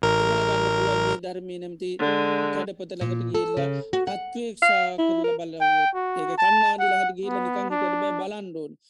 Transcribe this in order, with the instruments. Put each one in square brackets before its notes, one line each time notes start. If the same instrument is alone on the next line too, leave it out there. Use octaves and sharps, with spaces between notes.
[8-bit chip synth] A1 A#4
[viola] D3 G#3
[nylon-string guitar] A#2
A4
C#3
F#4
F#5
[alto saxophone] F5
E4
A#4
[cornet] G5
F#4
A5
F#5
B3
D4